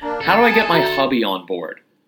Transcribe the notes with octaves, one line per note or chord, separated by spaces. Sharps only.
A#3 D4 A#5
F#2 D3 A4
G#4 G#5 A5
D3 F#4 E5 A#5